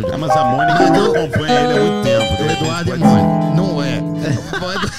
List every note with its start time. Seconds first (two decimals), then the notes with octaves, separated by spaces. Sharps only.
0.04 C5
0.29 D#5 G5 C#6
0.59 F5 F#6
0.80 C#4 E4 F#4 E5 G5
1.05 A#4
1.48 B3
1.74 G#3
2.05 C#5
2.20 G5
2.49 G4
2.64 G#5
3.01 D3 E3 G#3 G5